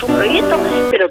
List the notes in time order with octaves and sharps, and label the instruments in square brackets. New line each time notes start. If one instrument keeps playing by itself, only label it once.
[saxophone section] B2 [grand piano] D4
[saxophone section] B2
[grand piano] E4
[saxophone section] G3 [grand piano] D4
[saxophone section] B2 [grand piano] E4
[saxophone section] B3 [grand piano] D4